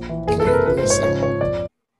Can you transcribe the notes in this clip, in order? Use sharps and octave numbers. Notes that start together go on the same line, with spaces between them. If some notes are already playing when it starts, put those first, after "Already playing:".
Already playing: A#1
E3
F#1 G#4
A4
C3 B4
A#4
F3 B4
C5
G#2
C#5
F3 C#5
F3 C#5
F2 D5